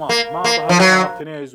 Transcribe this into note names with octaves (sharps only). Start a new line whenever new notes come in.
A#3
A#3
F3
F#3